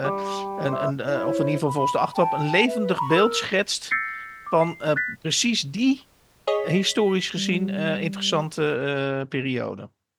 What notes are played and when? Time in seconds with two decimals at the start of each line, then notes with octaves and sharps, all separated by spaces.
0.04 G3 G4
0.68 C5 E5
1.05 E4 C5 C#5
1.66 B5
2.15 G5 A5
2.66 B4 E5
2.97 A#5 B5 C#6
3.15 A#4 E6
3.91 E6 G6 A6 A#6 C7 C#7
4.46 D6
4.61 C7
4.96 F#6 A6 B6
6.47 G#4 C#5 D#5 B6
7.37 G3